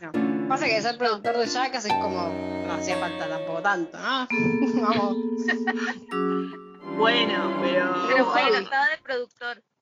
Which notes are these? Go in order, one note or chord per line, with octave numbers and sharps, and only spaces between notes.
D3 E3 A3 C#4 D4 F4
A#4 C#5 E5
D4 F4
F#2 D#4 G5 A5
F3 C#5
A#3 B3 G#4 A4
F#3 C#4 F#4 G#4 D6 E6
E3 G3 C#4 D4 F4 C6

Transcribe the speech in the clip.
No. Pasa que ser productor de Jackass es como, no hacía falta tampoco tanto, ¿no? Vamos. Bueno, pero. Pero bueno, estaba de productor.